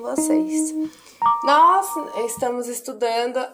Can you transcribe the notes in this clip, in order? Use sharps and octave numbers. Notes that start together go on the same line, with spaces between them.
D#4
A#5 D6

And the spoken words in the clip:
vocês. Nós estamos estudando